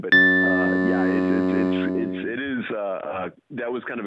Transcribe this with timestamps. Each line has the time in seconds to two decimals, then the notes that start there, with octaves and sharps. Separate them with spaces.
0.12 F#2 A6